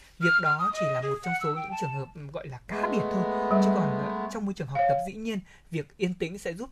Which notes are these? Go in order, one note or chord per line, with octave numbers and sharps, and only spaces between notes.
F6
F6
D#6
D#5
G#4
F#5
E6
G5
A5
G#3 A3 B3
G3
C#5 F5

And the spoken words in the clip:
Việc đó chỉ là một trong số những trường hợp, gọi là, cá biệt thôi. Chứ còn ờ, trong môi trường học tập, dĩ nhiên việc yên tĩnh sẽ giúp